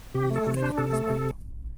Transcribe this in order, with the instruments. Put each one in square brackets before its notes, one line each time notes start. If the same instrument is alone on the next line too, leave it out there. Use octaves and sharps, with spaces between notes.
[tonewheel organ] C3 G4
A3
A4
C3
C5
D4
C3 A4
A3
C3